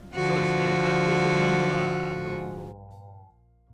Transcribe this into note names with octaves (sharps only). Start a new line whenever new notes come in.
D3 F3 F#4